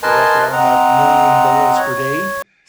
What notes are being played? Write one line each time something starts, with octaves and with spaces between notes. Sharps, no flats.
A#4 B4 D#5 G#5 A5 C6
C4 D#5 F#5 A#5
C#5